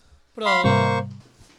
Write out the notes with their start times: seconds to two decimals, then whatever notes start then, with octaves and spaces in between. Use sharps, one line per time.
0.46 F5 B5 C6
0.64 G#2 C3 G3 A#3 C5 C#6